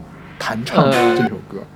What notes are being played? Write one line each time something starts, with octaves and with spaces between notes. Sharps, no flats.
F4 C5 F#5